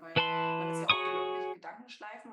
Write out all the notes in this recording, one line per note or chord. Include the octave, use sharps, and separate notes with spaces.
E3 B4 A5 B5 C6
F#4 G#4 C#5 C#6 D#6